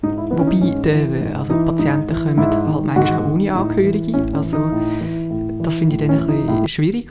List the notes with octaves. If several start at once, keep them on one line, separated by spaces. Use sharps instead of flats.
G#2 D#4
E4
E3 B3
C#4
D#4
G#2 C#4
E3
G#2
E3 D#4
G#2 D#4
E3
G#2 E4
D#3
G#2 F#4
D#3
A2 D#4
E3
A2 C#4
C#4
E3
D#4
A2
E3
A2
E3
A2
C#4
E3
D#4
A2